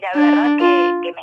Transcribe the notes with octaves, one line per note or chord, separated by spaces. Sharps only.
D4
F4